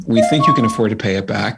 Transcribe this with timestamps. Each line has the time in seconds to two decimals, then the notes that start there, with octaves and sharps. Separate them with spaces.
0.16 D#5
0.23 F5
0.40 C#6